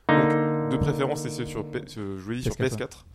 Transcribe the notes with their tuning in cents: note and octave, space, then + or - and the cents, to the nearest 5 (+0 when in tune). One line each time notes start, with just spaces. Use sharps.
D3 +0 A#3 +0 D#4 +0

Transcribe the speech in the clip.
donc de préférence essayer sur P... sur- je vous l'ai dit sur PS4, PS4.